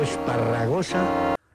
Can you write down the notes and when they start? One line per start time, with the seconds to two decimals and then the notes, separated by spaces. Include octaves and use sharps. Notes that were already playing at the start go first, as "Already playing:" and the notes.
Already playing: F2 D#3 A#3 C#4
0.86 F2 D#3 C#4 F4